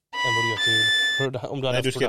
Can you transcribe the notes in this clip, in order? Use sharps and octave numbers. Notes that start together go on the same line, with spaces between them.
B5
A6